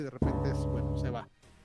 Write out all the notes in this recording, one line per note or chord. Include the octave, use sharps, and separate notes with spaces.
C#2 G2